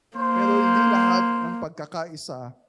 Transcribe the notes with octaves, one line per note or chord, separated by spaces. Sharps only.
A#3 C5